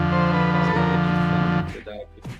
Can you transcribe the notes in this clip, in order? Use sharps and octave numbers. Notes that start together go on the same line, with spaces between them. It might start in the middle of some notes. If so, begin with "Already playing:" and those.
Already playing: F2 D3 F3
C5
B4
B4
A4
F2 D3 F3 A#4